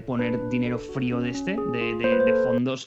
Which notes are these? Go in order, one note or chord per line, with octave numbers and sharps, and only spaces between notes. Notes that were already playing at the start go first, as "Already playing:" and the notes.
D4 B4
D4
A4
F#4
C#4
C#4
G#4
F4
A#3 C5
B4
C5
A4